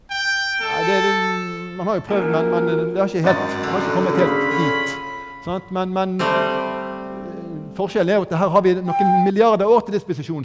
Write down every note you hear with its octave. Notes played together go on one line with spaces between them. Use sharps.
G5
A4
F#2 A#2 F#3 A#4
G#1 F#2 D#5 A6
D3
C#3 F4 B5
C#4
G3 A3 C4
G5